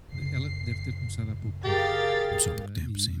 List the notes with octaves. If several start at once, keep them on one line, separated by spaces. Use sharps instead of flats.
F#2 C#3 C7
G4 G#4 A#4 F5 A6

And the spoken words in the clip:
Ela deve ter começado há pouco tempo. Começou há pouco Ah, tempo, e, sim.